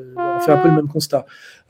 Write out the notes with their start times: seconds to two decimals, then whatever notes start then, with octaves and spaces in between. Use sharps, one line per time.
0.18 F4
0.48 F#4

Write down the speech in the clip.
on fait un peu le même constat.